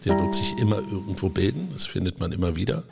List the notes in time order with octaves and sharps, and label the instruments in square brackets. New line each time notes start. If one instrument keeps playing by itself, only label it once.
[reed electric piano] G3 E4 A#5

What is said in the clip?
Der wird sich immer irgendwo bilden. Das findet man immer wieder.